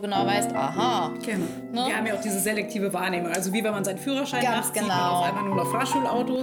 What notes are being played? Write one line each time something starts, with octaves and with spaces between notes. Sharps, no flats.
C3 F3 A#3 F5
F5
E5
C3 F3 A#3
B2 G3 C4
B2 G3 C4 F#5
F5
E5
F5
E3 G3 A#3 D#5
E3 G3 A#3 F5
F#5
G5
D3 F#3 B3
D3 F#3 B3 G#5
A5
C6
C#3 F#3 B3 B5
C6
B5
C6
C#3 F#3 B3 B5
C6
A#5
E3 A3 C4